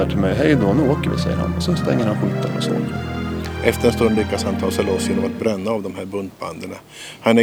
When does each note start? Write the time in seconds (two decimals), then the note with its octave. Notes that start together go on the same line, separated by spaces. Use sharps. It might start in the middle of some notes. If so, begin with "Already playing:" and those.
Already playing: D#2 C#3 F3
0.40 E2 C#3 F3 B4
0.70 C5
1.00 D5
1.59 C3 D#3 G3 A#3 D#5
2.19 E5
2.79 E2 B2 G#3 F5
3.39 G5
3.99 F2 D3 G3 A#3
4.59 G#5